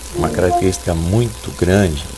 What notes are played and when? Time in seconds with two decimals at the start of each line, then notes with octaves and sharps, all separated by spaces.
0.14 D2 D3 F3 A#3 F4
0.47 F4